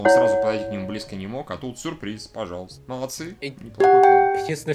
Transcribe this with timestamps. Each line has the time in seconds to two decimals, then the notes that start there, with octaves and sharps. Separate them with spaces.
0.05 E4 C#5 F#5
3.80 G4 F#5
4.04 G5